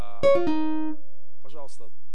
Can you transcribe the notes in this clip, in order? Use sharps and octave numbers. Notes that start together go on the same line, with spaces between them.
C#5
F4
D#4